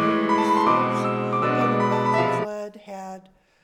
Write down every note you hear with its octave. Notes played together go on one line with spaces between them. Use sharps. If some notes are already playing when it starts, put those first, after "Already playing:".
Already playing: A2 E3 G#3 D6
B5
A5
B5
C6
B2 G#3 C4 D6
E6
D6
B2 G#3 B3 D4 E6
D6
B5
A5
B5
E5
C3 F3 G#3 F5